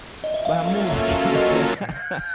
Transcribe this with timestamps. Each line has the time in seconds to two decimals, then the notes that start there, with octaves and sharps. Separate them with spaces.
0.24 D#5
0.34 E5
0.45 F#3 A#3 C#4 F4 A4 F5
0.67 E5
0.90 E5
1.35 D#5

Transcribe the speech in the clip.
vähän muutakin, sieltä